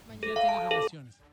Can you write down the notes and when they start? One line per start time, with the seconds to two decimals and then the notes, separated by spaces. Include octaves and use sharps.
0.23 A4
0.36 F5
0.49 A5
0.71 A4